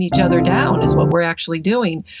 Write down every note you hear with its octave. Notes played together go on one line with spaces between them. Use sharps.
C2 C3 E3 F5
F4
A4
G4
F4
A4
D2 D3 F3 G4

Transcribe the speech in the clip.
each other down is what we're actually doing